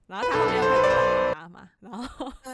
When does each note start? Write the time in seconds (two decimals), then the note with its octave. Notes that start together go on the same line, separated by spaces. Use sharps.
0.23 B4
0.34 B1 A4
0.48 A4
0.62 B1 C5
0.76 B4
0.84 D5
0.90 B1 C5